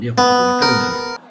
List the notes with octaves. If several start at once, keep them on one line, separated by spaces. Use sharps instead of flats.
B3
A#4